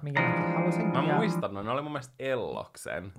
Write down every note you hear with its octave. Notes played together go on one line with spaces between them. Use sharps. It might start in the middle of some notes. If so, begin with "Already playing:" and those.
E3 F3 G3 G#3 D4 A#5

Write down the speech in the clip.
minkä mäkin halusin. Mä ja, muistan, no ne oli mun mielestä Elloksen.